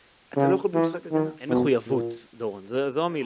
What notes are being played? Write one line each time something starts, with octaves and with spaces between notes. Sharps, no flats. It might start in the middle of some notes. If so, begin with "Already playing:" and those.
C#3
E3
D#3
B2
A#2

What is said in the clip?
אתה לא יכול בלי משחק הגנה. אין מחויבות, דורון, זה- זו המילה.